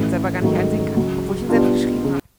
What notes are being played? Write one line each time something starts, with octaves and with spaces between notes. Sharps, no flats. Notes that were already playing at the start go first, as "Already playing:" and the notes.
Already playing: A1 A2 E3
G#2 D#3 F#3 A3
C#2 C#3 F#3
B2 G3 B3 D4 F4
C#3